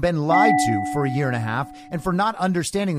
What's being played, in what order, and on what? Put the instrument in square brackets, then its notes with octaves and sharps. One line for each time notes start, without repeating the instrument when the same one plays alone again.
[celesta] D4 F#5 G#5 B6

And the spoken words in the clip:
been lied to for a year and a half and for not understanding